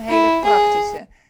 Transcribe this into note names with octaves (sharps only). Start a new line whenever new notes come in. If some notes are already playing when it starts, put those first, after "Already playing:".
E4
G#4